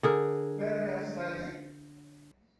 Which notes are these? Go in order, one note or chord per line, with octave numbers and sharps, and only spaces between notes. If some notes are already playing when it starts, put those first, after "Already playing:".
D3 G#4 A#4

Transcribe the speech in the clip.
Não era assim?